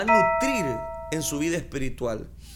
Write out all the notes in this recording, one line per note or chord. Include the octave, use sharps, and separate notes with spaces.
E5 A#5 E6 B6 D#7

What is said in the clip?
a nutrir en su vida espiritual.